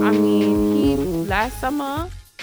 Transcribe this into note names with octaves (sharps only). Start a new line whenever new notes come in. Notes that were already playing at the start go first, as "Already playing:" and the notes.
Already playing: G#2
C#3
C#3
F#3
E3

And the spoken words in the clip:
I mean, he last summer,